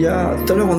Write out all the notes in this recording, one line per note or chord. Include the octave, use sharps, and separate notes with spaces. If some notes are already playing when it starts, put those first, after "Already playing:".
Already playing: D#2 C#3 G#3
F4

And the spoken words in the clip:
y a, tout à l'heure, on